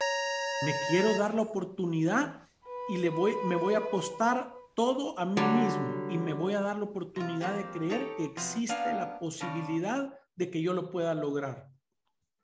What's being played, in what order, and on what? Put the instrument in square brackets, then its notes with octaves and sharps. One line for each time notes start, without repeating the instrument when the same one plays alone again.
[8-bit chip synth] C#5 A#5 A#6
[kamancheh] B4 B5
[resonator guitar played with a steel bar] D3 F#3 G3
C3 F4
F3 A#3 C4 G4
D#4 G4 A4 C#5
C3 F3 F#3 B3
A#3 B3 C#4 D4 F5
C#3 C#4 D4 A5